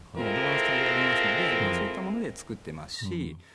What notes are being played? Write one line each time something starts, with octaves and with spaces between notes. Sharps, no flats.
G#3 C4 E4 F4 A4 A#4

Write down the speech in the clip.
え動画のスタジオありますので、まあ、そういったもので作ってますし、